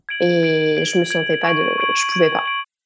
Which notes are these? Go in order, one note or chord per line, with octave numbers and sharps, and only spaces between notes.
G#6 D7 F#7
G#6 D7 F#7
G#6 D7 F#7
G#6 D7 F#7
C#6 G#6 D7 F#7
C#6 G#6 D7 F#7
G#6 D7 F#7
D7 F#7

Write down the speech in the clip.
Et je me sentais pas de, je pouvais pas.